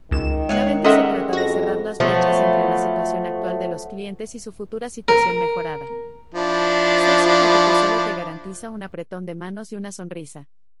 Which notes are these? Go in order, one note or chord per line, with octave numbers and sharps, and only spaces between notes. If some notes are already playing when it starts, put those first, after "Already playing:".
C#2 D#3 E7
G#3 C#5 F5 F#5
G3 G#3 C#4 A4 D#5 E5 F#5 C6
F2 F#4 A#6
F3 F#3 A3 B3
A#4
F3 D4 E4